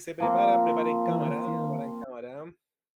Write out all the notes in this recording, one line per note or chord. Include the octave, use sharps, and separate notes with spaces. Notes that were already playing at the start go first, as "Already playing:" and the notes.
F3 A#3 C4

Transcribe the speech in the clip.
se prepara, prepara en cámara, prepara en cámara.